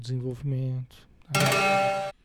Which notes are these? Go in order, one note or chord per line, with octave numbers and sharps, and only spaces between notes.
G3
D3
E3
G3